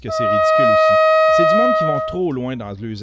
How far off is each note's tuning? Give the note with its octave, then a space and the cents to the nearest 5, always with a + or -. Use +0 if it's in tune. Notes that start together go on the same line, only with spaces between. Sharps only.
D#5 +25